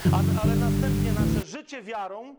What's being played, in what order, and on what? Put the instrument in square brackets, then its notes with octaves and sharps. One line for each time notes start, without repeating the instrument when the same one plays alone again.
[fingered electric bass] F#2 C#3 E3 F#3
G#1 D3 G3
A1 D2 E3